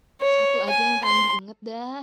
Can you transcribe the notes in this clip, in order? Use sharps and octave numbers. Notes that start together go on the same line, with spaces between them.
C#5
G#5
C6